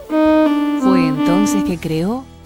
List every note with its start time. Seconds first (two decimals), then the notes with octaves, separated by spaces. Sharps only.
0.11 D#4
0.46 D4
0.82 C4
1.17 D4